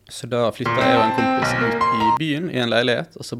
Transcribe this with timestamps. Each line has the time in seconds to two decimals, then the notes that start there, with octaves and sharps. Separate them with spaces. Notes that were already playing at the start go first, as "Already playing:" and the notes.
0.66 A#2
0.81 C4
0.97 A5
1.18 C4
1.42 B1
1.61 A#3
1.81 C6
2.00 A#5